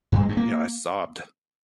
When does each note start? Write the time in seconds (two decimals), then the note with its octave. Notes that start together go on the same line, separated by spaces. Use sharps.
0.12 G2
0.20 G#3
0.29 G2
0.37 A#3